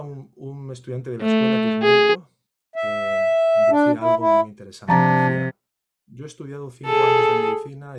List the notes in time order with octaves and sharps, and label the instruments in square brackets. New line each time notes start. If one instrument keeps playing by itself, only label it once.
[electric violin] A3
G#4
[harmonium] E5
D4
E4
E4
[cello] C3 [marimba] F3 A#5 A6 [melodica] D4
[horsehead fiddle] G#4 A4